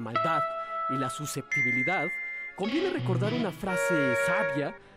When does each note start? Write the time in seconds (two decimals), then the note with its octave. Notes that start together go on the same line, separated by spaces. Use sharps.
0.16 E5
1.51 A6 C7
2.65 C4 C#5
2.99 B2
3.24 D#3 E4
3.68 A#4 C#5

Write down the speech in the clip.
maldad y la susceptibilidad, conviene recordar una frase sabia